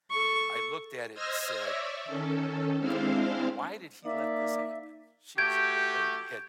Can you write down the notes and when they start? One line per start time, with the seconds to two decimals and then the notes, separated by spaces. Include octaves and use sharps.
0.10 A4 C#6
1.14 C5 D#5 E6 F6 G#6 A#6
1.59 C#5 D5 E5
2.05 D#3 C#4 A4
2.79 G#3 C4 D4 E4 C5 F5
4.05 A#3 D#4 D5 E5
5.38 A3 F#4 G4 G6 G#6 D7